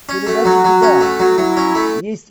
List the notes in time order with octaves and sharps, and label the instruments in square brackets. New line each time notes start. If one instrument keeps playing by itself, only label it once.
[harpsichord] C#4
[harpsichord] A3 [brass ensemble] F#4
[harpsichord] F#3
F#3
C#4
A3
F#3
[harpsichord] F#3 [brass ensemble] E4
[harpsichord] C#4
A3